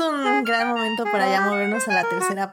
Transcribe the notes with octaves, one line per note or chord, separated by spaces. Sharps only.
G#4
F6
G5
A#5
G#4
C4
G4
F#5
C5
G#5
A#4
F#4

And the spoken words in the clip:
un gran momento para ya movernos a la tercera